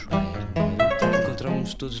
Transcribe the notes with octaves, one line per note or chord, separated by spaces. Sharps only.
E3 G3
G#2
E3 G#3
C2 E5
C#5
A#2 F3 G#3 C5
C#5
G2
F3 G#3